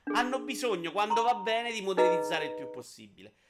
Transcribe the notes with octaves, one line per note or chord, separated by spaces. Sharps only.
D4 G#4
A#5 C6
D#4 G#4 B4 D#5 A#5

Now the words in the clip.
Hanno bisogno, quando va bene, di monetizzare il più possibile.